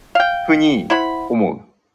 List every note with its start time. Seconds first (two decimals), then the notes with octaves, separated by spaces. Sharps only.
0.15 F5 G5
0.90 E4 C5 F#5 B5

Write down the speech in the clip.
ふうに思う。